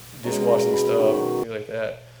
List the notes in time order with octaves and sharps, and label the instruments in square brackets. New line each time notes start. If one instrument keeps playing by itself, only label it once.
[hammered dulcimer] B2 G#3 C#4 A#5
A#5
B5
D#3 F#3 B3